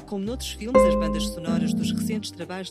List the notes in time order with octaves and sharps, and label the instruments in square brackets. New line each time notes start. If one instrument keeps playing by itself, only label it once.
[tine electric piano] G#1 G#3 C6 [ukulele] C5
[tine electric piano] F3 G#3 A#3